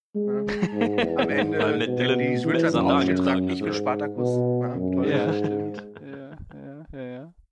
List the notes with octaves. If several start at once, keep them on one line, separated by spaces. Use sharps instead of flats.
G#3
G#2
E2
G#2
B2
E3
F#2
F#2
G#2
B2
F#2
G#2